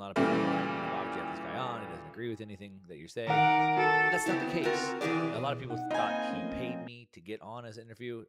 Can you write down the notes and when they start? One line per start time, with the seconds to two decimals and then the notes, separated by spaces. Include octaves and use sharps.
0.16 A#2 C#3 E3 G3 A3
3.28 D#3 A#4 F#5 D6
3.77 F#4 A4
4.26 C#3 B3 C4 E4
4.63 C4 F4 F#4 A#4
5.01 C3 E3 B3 G#4 D5
5.38 B2
5.70 D#4 F#5
5.91 A#3 C4 D#4 F4 D#5 G#5 B5
6.29 F3 A3 C#4